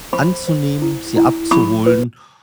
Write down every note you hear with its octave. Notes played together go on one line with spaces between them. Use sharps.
C5 B5 C#6
C5
E4
E4
E4 B5 C#6
B4